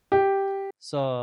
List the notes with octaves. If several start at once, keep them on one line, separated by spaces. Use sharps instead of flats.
G4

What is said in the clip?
Så